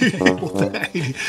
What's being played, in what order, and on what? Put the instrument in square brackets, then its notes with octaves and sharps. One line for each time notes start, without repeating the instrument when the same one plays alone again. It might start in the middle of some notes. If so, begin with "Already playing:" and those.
[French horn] F#2
G2